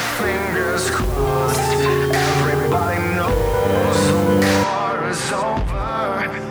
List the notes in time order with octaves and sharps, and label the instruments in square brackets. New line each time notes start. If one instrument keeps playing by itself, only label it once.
[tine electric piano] E2 F#4
E3 F#4
E2 G4
C#3 G#4
E2 A4
G#4
C#3
F#4
C#3 G4
G4
E2
G#4
A#4
G2 A4
E3
B4
E3 A#4
B4
G2
C5
G2 B4
G2 B4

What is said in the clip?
fingers crossed. Everybody knows the war is over.